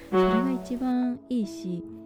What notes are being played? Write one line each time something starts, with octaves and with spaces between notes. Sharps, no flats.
F#3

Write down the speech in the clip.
それが一番いいし